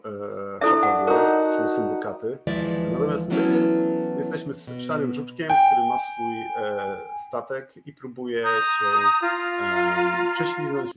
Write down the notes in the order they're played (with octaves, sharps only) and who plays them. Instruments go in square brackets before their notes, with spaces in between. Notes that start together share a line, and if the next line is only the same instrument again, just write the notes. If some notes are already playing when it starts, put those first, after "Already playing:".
[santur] D4 [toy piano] E4 A4 E5
[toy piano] F#5
[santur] D#4 F#4 F#5 [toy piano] A#4
[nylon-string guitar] D#2 E3 F3 G#3 D5 E5
E3 F#3 A3 B3 C#4 E4
B2
[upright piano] G5 [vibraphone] G#5
[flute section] A#5 D#6 G6
F4 A#5